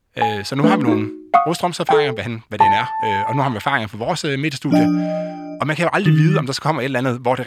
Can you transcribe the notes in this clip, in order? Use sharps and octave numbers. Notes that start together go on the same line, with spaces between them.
G#5
A3 D4 B4
D#4 F#4
F5 F#5 C#6 D#6
A4 G5
A5
F3 D4 D#5 G5
D#3 A6